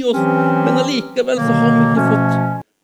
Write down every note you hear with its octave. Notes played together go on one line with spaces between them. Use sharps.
E3 F#3 C4 C#4 G4
B2 D3 D#3 F#3 A#3
B2 F3 A3 C#4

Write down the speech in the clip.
oss men allikevel så har vi ikke fått